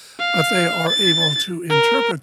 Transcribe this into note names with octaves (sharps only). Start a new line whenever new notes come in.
F5
A6
A#4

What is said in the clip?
but they are able to interpret